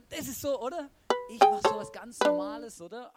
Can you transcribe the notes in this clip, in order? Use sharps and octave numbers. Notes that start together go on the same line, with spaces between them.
B4
G#4 G5 G#5
A4 C5 C#5
D4 B4